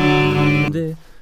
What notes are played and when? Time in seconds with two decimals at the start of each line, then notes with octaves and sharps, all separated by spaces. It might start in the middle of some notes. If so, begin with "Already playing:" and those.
Already playing: D3 F#3
0.34 D3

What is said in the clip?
음. 근데